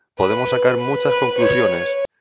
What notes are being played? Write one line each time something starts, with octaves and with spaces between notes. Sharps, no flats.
B4
B4
B4
C#5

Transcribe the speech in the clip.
podemos sacar muchas conclusiones